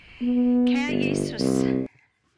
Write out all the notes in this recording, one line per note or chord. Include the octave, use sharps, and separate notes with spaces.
B3
G1
C2